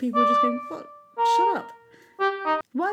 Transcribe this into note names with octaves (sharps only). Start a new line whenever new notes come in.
D5
A#4
G4
D#4